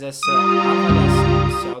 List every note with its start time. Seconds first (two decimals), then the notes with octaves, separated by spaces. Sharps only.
0.23 G3 F4 A#5 D#6
0.89 C#2 G2 C#3